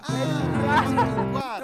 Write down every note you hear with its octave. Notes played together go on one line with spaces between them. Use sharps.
C3
D#3
F2
A2
C4
C4
C2
G3